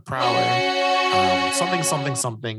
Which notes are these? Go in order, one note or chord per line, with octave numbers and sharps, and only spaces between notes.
C#4 F#4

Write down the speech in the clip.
Prowler. Um, something, something, something.